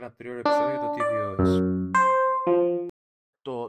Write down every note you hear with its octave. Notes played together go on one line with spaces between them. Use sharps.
D4
D5
F#2
C5
F3